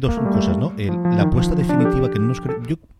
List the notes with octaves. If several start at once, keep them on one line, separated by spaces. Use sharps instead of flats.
A#3
A3
G3
A3
F3
F3
D#3
F3
D4
A4
G4
A4